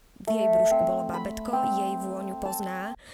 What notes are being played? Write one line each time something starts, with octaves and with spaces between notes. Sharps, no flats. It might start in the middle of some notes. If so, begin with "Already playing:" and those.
A3
C4
B5
C4
A5